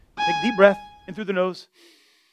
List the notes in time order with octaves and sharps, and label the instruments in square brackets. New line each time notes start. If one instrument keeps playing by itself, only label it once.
[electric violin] G#5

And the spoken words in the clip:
take a deep breath in through the nose,